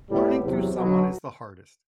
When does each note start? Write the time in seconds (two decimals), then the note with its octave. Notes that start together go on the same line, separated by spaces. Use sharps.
0.10 A2 G3 B3 E4
0.42 E2 C3 F#3
0.74 B1 B2 F#3